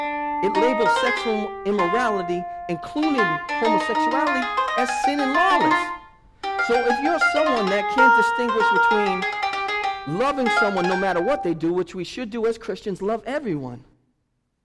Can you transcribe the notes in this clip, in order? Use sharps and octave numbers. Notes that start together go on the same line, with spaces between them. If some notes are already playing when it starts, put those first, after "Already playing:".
Already playing: D4
D#4
A#4
C5
G#4
G4
F4
G4
F4
D4
D#4
D#4
D#4
D#4
F4
G#4
C5
D#5
G5
G#5
G5
G#4
F4
D4
D#4
F4
G4
F5
G5
G#5
G5
F5
D#5
F4
G4
G#4
A#4
C5
A#4
A#4
G#4
G4
G#4
G#4
G4
G4
G#4
G4
G#4
F5
G5
G#5
G5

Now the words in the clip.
It labels sexual immorality, including homosexuality, as sin and lawless. So if you're someone that can't distinguish between loving someone no matter what they do, which we should do as Christians, love everyone.